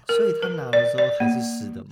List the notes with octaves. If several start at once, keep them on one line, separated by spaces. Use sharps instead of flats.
A#4
B4
D5
D5
A#3